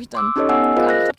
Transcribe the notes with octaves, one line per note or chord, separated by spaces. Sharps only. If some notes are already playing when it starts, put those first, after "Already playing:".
C6 D6 E6
C#4 D#4 G4 A4 C#5 D#5
B3 F#5 G#5 E6
F4 G#4 A#4 C5 D#5 F5
F#6 A#6